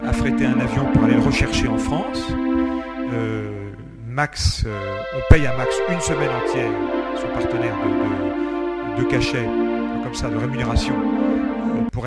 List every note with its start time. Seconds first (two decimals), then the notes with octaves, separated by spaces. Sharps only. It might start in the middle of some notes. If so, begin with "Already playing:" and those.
Already playing: A#3 D4
0.40 A3 C4
0.83 A#3 D4
1.26 C4 E4
4.66 C5 E5
5.52 G4 A#4
5.80 G4 A#4
6.09 F4 A4
6.37 D4 F4
6.80 C4 E4
7.51 D4 F4
7.79 D4 F4
8.93 A#3
9.78 A#3
10.21 A#3 D4
10.63 A3 C4
11.49 A#3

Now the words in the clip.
affréter un avion pour aller le rechercher en France. Max, on paye à Max une semaine entière, son partenaire de, de, cachet, comme ça, de rémunération, pour